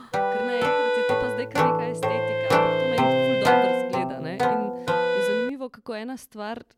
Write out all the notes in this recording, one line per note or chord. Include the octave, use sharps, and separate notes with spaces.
G3 B4
D4 A4
A2
E3 A3 D4
A2 C5
E3 A3 D4
C3
F3 B3
C3
F3 B3
F3 B4